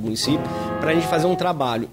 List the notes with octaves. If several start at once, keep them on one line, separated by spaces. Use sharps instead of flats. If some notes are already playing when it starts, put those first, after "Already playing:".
E2 G#2 C#3 F3 G#4
A3
F#4